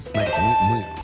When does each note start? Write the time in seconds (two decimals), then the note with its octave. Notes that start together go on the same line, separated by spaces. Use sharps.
0.15 E5
0.21 D#5
0.27 C5
0.33 A5